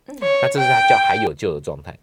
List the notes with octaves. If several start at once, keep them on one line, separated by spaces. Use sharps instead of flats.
C#5
G5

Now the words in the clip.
嗯，那这是它叫还有救的状态。